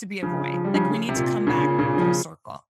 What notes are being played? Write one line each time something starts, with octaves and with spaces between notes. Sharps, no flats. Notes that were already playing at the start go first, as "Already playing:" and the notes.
C#3 F3
F3
G3
C#3 F3
C3
A#2
A#2 C#3
A#2 C#3
F3